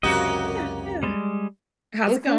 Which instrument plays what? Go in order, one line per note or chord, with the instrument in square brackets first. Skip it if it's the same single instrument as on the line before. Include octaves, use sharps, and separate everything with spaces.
[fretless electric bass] C#2 F#2 C3 [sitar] A#3 F#4 G4 [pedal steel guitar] D#5
[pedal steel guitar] G3 G#3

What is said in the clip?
Yeah. Yeah. How's if it going?